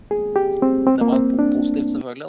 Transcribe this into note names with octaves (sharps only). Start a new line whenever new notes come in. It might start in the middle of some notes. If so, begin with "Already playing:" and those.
G#4
G4
C4
C4
A#3
C4
D4